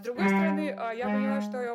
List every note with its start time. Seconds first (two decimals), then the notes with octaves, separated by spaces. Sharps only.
0.18 G3
1.03 G#3